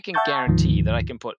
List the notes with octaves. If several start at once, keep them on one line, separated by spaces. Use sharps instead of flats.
E5 F#5 A5 C#6 G6 A6
D2 G#2 D#3 F3